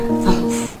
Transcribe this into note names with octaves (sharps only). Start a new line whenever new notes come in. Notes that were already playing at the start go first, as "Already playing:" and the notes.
Already playing: A#3
A#2 D#4
A#3
A#3